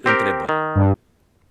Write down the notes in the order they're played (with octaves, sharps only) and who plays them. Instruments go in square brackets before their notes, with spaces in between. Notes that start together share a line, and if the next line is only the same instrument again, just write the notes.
[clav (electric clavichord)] C4 G4 A#4
D#3
[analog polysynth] G2